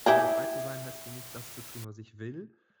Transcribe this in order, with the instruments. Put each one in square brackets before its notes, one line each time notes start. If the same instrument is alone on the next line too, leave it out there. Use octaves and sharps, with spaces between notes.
[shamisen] E4 G4 G#4